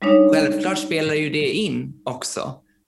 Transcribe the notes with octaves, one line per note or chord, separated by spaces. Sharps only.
G3 G#3 D4 D#4 C#5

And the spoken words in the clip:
självklart spelar ju det in också.